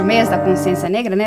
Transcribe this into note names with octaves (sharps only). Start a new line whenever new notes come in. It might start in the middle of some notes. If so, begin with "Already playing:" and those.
Already playing: G2 D#4 G4
D3
G2 D5 F5
D3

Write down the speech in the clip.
o mês da Consciência Negra, né?